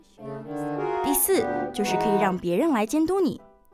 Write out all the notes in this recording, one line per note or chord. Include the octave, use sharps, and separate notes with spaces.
C#3 A3
D3 D#3
F4 F#4 G#4 A#4
D2 A#2 B3 G4
B3
E3 G#3 D#4 F#4 B4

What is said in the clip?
第四，就是可以让别人来监督你。